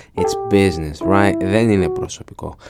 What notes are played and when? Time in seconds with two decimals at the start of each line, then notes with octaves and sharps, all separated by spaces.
0.17 A4
0.24 G4
1.01 E4
1.77 F#4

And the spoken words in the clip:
It's business, right? Δεν είναι προσωπικό.